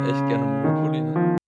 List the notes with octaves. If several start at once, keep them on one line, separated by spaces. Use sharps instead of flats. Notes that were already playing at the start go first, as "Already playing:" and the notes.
Already playing: C#3
D#3
F3